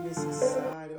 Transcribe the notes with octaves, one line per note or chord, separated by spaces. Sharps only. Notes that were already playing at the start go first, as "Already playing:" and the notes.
Already playing: F4
D3
C4